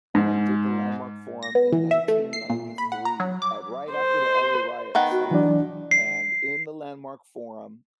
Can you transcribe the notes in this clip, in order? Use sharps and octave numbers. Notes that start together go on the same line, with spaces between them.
G#2
A#6
B3
E3
E5
A3
C7
A#2
B5
F#5
A#5
F#3
D6
C5
D#3 B3 F#5
F#4
E3 F#3 D4 D5
C7